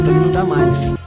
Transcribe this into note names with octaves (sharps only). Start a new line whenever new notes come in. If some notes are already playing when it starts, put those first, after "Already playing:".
Already playing: F#2 D#3 A3 F4
F#4
F2 C#3 A3 F4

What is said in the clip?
pra mim não dá mais.